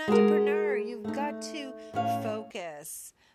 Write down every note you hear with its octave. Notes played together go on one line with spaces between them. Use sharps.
G#3 F#4 G#4 A#4
A3 D#4
A2 C#4 F5